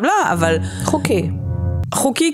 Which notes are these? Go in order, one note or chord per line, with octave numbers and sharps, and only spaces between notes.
F#2
F#2
F#2
F2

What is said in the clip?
בלה אבל חוקי. חוקי